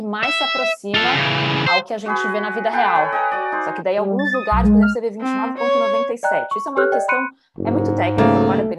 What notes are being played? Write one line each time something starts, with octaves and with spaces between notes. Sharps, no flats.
E5
F4 A4
C#3 E3
C5
F#4 G#4 B4
A4 B4 F5 G5
B4 C#5
D#5 G5 G#5 A#5
F#4 D5
D#4 C5
G3
A6
D#6
B1
G#3
F6
C4
C#5
D5 D#5 G5 A#5 F#6
C#6
G4 A4 B4 C#5 F6 F#6
D5 D#5 G5
B5 C6 F#6 C#7 D#7
F#1 G#2
B1 C#3 A3 A#3